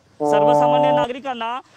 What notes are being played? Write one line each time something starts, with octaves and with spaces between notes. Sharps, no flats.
D3